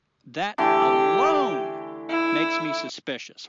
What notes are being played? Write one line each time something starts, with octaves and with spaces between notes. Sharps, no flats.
D3 E3 A3 G4
E4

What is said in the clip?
that alone makes me suspicious.